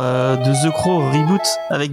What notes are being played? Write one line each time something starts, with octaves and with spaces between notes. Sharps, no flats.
D#5
D#5
G4
D#5
F#5
D#5
A5
F4
A4
G#5
E5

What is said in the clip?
euh, de The Crow reboot avec